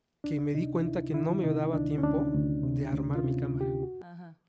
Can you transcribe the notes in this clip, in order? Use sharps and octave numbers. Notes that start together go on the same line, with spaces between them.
D2 D4
C3 D#4
D2 E4
D#3 E4
C3 D#4
D2 D4
C#4
D2 D4
D2
C3
D2 C#4
F4
C3
D2
G4
F#4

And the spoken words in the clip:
que me di cuenta que no me daba tiempo de armar mi cámara. Ajá.